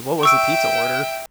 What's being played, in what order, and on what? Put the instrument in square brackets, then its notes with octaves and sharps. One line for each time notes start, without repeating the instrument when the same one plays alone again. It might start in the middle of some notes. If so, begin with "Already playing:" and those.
[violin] E5 G5 [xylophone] C#6 E6 D7